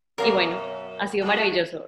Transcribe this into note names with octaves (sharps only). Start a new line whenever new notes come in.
F#2 B2 A#4 F5 D6
G3 F#4 G#4